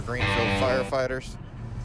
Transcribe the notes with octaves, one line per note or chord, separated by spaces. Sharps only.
G2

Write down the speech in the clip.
Greenfield firefighters.